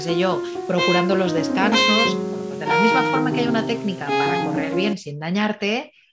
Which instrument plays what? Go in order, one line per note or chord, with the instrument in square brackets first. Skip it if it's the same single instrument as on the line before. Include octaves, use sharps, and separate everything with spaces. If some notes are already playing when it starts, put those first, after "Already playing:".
Already playing: [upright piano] F#4
F4
F4
F#4
[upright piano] F4 [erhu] C5
[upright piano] F4
F4
D#4
C#4
C4
A#3
[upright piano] G#3 [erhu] C5
[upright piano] G#3
F#3
[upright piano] F3 [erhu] A#4
[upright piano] D#3
D#3
C3
C3
[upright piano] C#3 [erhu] G#4
[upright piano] F3
D#3
C#4
F4